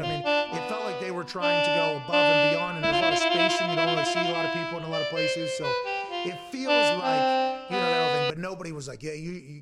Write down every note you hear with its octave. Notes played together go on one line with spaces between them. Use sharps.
F4
D4
B3
D4
D4
E4
F4
E4
F4
E4
F4
E4
F4
E4
F4
E4
F4
E4
F4
E4
F4
E4
D5
C5
C5
B4
G4
F4
D4
C4
B3